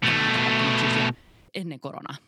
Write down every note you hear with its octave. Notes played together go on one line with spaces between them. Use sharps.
B2 A3